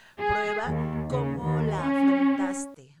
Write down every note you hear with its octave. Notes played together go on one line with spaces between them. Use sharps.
G#4
D#2
C#3
D#2
C#4